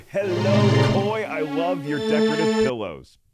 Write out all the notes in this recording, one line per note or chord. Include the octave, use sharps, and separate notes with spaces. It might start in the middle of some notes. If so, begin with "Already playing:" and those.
A2 C3 G#3 D5 A#5 C6
C#4
A3 A4 A6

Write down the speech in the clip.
Hello, Coy. I love your decorative pillows.